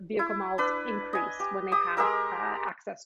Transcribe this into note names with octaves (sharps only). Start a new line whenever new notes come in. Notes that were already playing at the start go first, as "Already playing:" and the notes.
E4
D4 B4
D#5 G#5
G4
G4 D#6
G#3 G4 A#4 E5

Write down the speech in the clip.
vehicle miles increase when they have uh, access